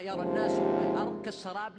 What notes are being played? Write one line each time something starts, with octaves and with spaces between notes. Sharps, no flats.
D#2 C3 F3 G#3 C#4